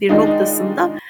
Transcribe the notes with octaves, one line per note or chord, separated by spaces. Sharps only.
D#3 G#3 D4 D#4 F4
D#4